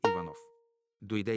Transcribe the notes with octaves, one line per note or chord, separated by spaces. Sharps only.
A#4